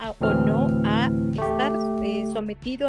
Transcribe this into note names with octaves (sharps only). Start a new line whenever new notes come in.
D2 A2 E3 C4 F6
A3 G4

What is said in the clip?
o no a estar eh, sometido